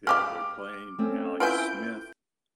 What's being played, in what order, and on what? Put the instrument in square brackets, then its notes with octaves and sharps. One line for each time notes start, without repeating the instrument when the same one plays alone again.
[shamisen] G#3 G4 F5 [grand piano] D6 F6
[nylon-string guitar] A3 C4 C#4
[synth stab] E4 G6 D7 [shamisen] F4 B4 G#5